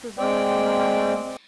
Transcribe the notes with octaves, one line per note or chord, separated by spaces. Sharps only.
G#3 C4 D5 G5